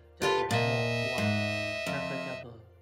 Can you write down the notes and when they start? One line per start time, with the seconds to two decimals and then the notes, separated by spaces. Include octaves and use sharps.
0.22 F4 G4 A4 B4
0.51 A#2 D#5 E5
1.18 G#2
1.87 F2